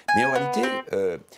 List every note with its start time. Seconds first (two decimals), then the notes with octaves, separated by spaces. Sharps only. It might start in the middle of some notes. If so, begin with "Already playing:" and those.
0.08 G#5
0.35 B3
0.63 C4